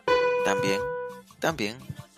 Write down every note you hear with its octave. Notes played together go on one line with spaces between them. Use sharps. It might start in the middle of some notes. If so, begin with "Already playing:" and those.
B4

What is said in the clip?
también, también.